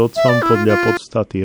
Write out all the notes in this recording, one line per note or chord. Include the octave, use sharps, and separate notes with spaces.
E5
D5
E4
F4
F4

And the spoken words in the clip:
otcom podľa podstaty